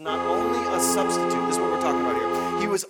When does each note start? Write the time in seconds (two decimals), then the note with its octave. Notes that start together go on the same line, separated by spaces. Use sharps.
0.06 F2 G#4